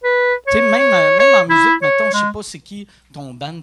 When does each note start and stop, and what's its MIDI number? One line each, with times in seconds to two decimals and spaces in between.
0.04 0.34 71
0.47 0.78 73
0.79 1.18 73
1.20 1.39 73
1.50 1.74 64
1.82 2.10 73
2.14 2.28 56